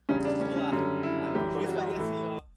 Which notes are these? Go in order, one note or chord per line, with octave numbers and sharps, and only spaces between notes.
E2 C#3 G3 C#4
D4
C#4
C#4
F#2 D3 G3 C#4
E4
F#2 E3 G3 G4
F#4
A2 E3 A3